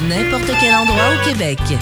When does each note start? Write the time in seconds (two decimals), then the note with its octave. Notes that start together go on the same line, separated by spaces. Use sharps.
0.15 F4
0.51 A5
0.96 B4 C#5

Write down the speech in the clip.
n'importe quel endroit au Québec.